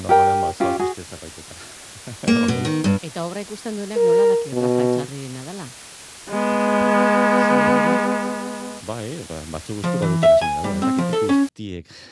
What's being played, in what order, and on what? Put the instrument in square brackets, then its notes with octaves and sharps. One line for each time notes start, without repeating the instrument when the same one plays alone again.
[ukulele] G4 A#4 G5
C#4 F4 G4
F#4 G#4
[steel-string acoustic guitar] A#3
B2
D#3
G2
[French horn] A#4
B2
[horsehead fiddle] G#3 B3
[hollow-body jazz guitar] F3
E3
E5
G#5
G3
C4
F3
A4
C#4